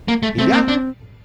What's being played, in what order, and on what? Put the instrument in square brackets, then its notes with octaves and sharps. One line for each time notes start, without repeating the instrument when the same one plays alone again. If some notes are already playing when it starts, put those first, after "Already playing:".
[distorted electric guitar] A#3
A3
[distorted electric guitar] A3 [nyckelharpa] C4
[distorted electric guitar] A#3
D4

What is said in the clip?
Y ya.